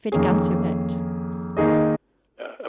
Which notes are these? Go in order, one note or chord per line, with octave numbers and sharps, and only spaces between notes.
F2 D#3 A#3 C#4 G#4
D#3 A#3 D#4 G#4 D#5